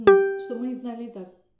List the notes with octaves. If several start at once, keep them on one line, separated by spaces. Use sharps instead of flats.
G4